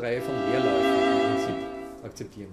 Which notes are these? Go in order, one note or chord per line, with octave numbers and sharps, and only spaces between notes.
B3 C#4 E4 G4 E5 F5